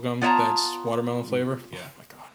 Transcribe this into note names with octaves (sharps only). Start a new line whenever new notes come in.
B3 F4 C#5 E5 A5 A#5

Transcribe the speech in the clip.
gum that's watermelon flavor. Mm, yeah. Oh my god.